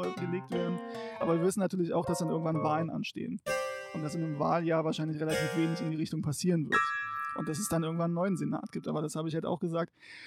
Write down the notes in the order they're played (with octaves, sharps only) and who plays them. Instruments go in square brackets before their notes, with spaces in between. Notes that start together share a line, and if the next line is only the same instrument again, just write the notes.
[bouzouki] F#4
C3
[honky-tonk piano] A#3 F#7 [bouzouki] C4
[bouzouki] A3
[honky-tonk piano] C#5
[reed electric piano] C5 C#5 F5 A#5
A#2 D4 A4 C5 D#5 C#6
[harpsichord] G4 C5 D5
A#4 C5 D5 F#5 G#5
[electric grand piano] D6 E6 G#6 A#6